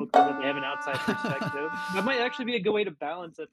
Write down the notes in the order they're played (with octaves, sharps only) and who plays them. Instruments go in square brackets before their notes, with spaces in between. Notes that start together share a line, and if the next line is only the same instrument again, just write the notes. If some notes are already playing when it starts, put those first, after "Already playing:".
[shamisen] C#4 F#5 [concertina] D4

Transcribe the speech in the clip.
read the book so that they have an outside perspective. that might actually be a good way to balance it.